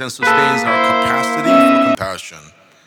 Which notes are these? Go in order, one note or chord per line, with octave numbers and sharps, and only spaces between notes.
A#3 G#4 A4 B4
E4 C5
B3 C#4 D#4 E5